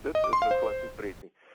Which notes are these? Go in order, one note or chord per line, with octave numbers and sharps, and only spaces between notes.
D#5
D6
C6
F5
C5